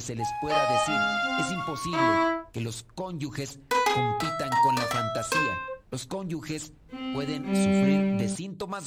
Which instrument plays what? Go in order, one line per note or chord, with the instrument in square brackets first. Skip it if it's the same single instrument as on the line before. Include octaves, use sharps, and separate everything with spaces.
[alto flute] G#5
[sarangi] D#5
[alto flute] G#3 [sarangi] F5
[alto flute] C4
C#6
[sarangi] E4
[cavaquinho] B4
G#4
E5
A#5
D5
E5
C5
[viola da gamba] C4
G3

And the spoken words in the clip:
se les pueda decir, es imposible que los cónyuges compitan con la fantasía. Los cónyuges pueden sufrir de síntomas